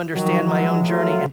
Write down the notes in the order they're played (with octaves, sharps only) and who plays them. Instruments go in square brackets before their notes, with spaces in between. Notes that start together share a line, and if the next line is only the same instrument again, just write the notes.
[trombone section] D#3 F#3 [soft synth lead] F3
[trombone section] E3 F#3 G#3
F#3 A3 F4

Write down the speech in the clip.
understand my own journey and